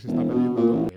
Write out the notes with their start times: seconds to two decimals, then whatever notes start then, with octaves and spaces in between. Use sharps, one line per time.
0.07 E1
0.30 B2
0.57 A#2
0.71 A1